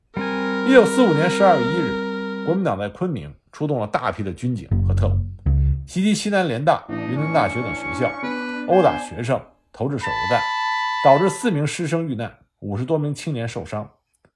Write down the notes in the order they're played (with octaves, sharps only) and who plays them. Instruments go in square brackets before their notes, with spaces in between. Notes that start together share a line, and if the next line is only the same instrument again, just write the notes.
[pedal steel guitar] G3 C4 G#5 [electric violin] A#4
[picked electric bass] F#1
C#2
[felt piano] A1 [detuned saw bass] D4 [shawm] D#4
[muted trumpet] C#4 [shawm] C#6
[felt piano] B3 [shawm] B4
[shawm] C5 [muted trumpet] G#5
[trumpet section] A5 B5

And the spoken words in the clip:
一九四五年十二月一日，国民党在昆明出动了大批的军警和特务，袭击西南联大、云南大学等学校，殴打学生，投掷手榴弹，导致四名师生遇难，五十多名青年受伤。